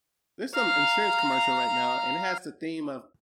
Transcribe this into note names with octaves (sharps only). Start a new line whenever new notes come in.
F5 A#5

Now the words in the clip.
There's some insurance commercial right now, and it has the theme of